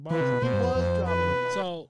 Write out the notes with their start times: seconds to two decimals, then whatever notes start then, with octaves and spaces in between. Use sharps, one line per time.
0.11 E3 B4
0.21 C3
0.32 B2
0.42 B2 C5
0.53 G2
0.64 F2
0.75 F2
1.06 B4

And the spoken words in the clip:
balls in the game. He beginning. was dropping them all. So,